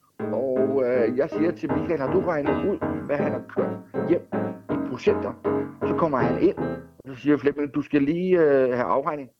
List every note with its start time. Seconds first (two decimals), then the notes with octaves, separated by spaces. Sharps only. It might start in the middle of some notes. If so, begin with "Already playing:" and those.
0.20 A2 G#3 D#4
0.56 A2 G#3 D#4
0.94 A2 G#3 D#4
1.32 A2 G#3 D#4
1.69 F#1 E2 D#3
2.07 F#1 E2 D#3
2.45 F#1 E2 D#3
2.81 F#1 E2 D#3
3.19 A1 G#2 F#3 A3 C4
3.56 A1 G#2 F#3 A3 C4
3.94 A1 G#2 F#3 A3 C4
4.32 A1 G#2 F#3 A3 C4
4.69 F#1 F#2 C#3 G#3 D#4
5.07 F#1 F#2 C#3 G#3 D#4
5.44 F#1 F#2 C#3 G#3 D#4
5.81 F#1 F#2 C#3 G#3 D#4
6.19 E2 C3 E3 A3 C4
6.57 E2 C3 E3 A3 C4